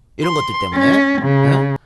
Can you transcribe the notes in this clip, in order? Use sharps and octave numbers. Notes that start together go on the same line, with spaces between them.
C6
C#4
C#3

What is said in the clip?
이런 것들 때문에. 예?